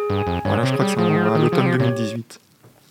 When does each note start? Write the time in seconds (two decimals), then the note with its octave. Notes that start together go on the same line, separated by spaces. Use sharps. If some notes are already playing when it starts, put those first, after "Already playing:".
Already playing: G#4
0.10 G2
0.18 G#5
0.27 F2
0.45 G2 C#5
0.63 C3
0.72 G#4
0.82 G3
0.99 F3 G#4
1.09 D#3
1.16 F3
1.26 G#4
1.35 D#3
1.52 F3 G4
1.60 G3
1.66 F3
1.80 A#2 C#5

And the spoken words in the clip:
voilà, je crois que c'est à l'automne 2018.